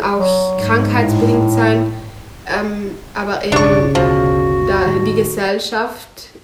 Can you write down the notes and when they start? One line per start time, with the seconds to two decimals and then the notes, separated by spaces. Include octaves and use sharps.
0.18 F#3
0.58 G#2
0.95 A2
3.52 F1 B1 G2 C#3 D4 D5 C#6
3.95 G1 D2 B2 F3 F#4
4.86 A2 D#3